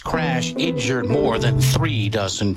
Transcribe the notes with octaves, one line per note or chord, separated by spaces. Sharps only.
D#3
E3 B3
C4
B3
B3
B3
A3
G3
D#3
A3
C3
C3
A2